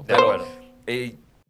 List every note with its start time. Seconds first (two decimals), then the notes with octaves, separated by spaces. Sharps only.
0.14 B3 C5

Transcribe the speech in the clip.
De Pero eh,